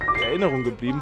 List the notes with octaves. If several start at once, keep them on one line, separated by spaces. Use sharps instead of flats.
A#6
D6
C7
F#7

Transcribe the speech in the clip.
Erinnerung geblieben.